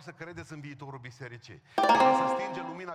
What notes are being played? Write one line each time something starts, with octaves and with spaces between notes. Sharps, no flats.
G4
D5
A#3
G#4
C4